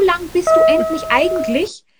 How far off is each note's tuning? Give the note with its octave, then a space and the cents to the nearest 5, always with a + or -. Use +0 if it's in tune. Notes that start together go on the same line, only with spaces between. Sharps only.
E5 -45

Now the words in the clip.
lang, bis du endlich eigentlich